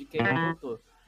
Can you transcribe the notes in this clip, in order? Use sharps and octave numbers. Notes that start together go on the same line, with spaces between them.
A#2
G3
C3
E3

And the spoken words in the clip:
de quem não votou.